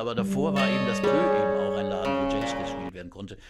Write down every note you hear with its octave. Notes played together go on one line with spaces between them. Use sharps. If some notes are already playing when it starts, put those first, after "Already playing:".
G3
A4 C#5 D#5
G3 G#4 C#5
C#3
A#2